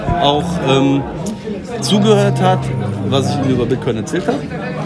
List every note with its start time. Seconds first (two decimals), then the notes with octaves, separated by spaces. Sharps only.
0.03 E5 F5 B5
0.34 D#2 C#3 F3
0.65 F4 F#4 C5 G#5 A#5
1.67 C3 A#3
2.63 G#2 G3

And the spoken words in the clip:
auch ähm, zugehört hat, was ich ihm über Bitcoin erzählt habe.